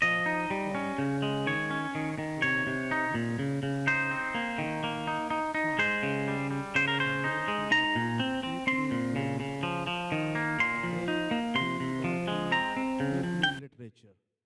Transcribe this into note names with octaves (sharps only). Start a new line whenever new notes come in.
F3 D#5
D#4
G3
C#4
C#3
G#3
D#3 C#5
C#4
D#3
D#3
C3 C#5
C3
D#4
A#2
C#3
C#3
D#4 C5
C4
A#3
D#3
A#3
D#4
D#4
D#4
G#3 C5
C#3
G3
G3
C#3 C5
A#4
C#4 C5
D#4
G#3
D#4 A#5
A#2
C4
C4
C4 C6
A#2
C#3
C#3
F3
F3
D#3
A#3
A#2 C6
F3
D#4
A#3
C3 C6
C3
F3
G#3
C4 A#5
C4
C#3
F3
G5